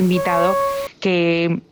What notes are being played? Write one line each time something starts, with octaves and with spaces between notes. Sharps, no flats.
C#5